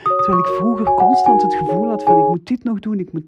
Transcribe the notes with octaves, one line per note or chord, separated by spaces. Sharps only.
F#4 C#5 D#6
D#6
C#6
F#4 A#4 C#5
F#4 C#5 G#5
F#5
F#5
D#4 F#4 A#4 G#5
D#4 G#4 C#5
D#4 G#4 C#5 G#5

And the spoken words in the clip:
Terwijl ik vroeger constant het gevoel had van ik moet dit nog doen, ik moet